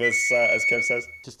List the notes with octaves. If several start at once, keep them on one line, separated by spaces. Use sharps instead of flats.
B6
C#7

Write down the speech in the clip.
as uh, as Kev says. Just